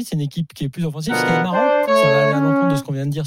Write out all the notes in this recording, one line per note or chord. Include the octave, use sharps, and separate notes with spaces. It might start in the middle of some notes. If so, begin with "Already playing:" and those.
B2 D3 F3 B3 A#4 F#5
D4 C5
A3 C#5
C#4